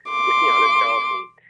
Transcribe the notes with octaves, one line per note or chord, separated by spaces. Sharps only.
C6 D6